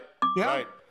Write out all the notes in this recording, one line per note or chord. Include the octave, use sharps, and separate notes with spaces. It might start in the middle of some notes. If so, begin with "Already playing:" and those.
D6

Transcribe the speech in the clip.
it. Yeah. Right.